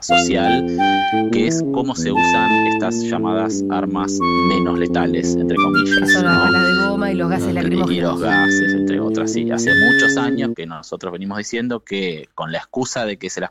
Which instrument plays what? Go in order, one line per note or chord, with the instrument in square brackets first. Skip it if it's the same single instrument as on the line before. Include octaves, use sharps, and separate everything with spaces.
[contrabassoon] F2 [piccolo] F5
[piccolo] G5
[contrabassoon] G2 [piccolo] G5
[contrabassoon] A2
A#2
E3
C#3
E2
[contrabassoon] F2 [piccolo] A5
[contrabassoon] A2
A#2
A2
G2
G2
[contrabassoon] F2 [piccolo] C#6
[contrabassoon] F2
F2
F2
[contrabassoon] G2 [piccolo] D6
[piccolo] F6
G6
A6
[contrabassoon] F2 [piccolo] F6
[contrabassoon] F2
F2
A2
[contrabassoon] G2 [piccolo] A6
[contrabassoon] G2
A2
A#2
[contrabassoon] C#3 [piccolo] A6
[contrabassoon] A#2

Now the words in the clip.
social, que es cómo se usan estas llamadas armas menos letales, entre comillas. Que son las ¿no? balas de goma y los gases Ah, y- y lacrimógenos. los gases, entre otras, sí. Hace muchos años que nosotros venimos diciendo que con la excusa de que se las